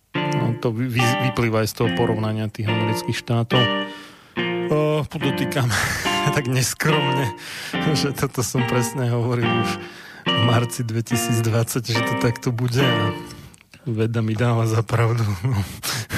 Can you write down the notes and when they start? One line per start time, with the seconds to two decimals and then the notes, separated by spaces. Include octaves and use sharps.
0.15 D3 F3 D4
0.99 G3 D4 G4
1.84 F2 F3 C4
2.68 F3 D4 A#4
3.52 G3 D4 A#4 D5
4.37 A#2 F3 A#3
5.21 G2 F3 D4
6.05 G3 D4 F4
6.89 F3 D4 A#4
7.73 F2 D3 G3 C4 G4
8.58 A#2 A#3 G4 A#4
9.42 G2 F3 A#3 G4
10.27 F3 C4 A#4 D5
11.11 A#2 A#3 F4
11.95 G3 C4 A#4 D5
12.79 D3 F3 D4 A#4 D5